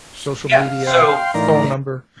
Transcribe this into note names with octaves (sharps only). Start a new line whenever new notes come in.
F5
F5 G5 C6
A2 E3 D#4 A#4 D5 A#5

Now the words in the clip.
Social yeah, media, so phone number?